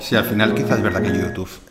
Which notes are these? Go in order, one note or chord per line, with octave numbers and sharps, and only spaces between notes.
A#1 G#6
A#2 G#3
A#1 A#6
A#6
A#2 G#3
G#6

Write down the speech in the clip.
Sí, al final quizás es verdad que YouTube